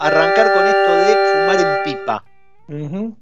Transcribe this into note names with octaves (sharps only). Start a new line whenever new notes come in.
G4 D5 F6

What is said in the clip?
arrancar con esto de fumar en pipa.